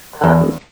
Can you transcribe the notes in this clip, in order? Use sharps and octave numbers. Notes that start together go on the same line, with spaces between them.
E2